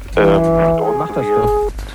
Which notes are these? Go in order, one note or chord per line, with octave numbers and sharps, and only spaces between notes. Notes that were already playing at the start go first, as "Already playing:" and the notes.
E3
G#4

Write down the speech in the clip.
ähm, Mach das doch.